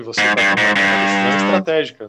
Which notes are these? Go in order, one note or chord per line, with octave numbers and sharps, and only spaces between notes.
G#2
G2
G#2
G2